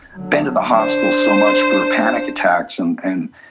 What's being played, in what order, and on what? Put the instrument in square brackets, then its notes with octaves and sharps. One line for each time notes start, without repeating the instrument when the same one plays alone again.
[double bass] D3 F#3
[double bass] D4 [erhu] C5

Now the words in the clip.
been to the hospital so much for panic attacks, and and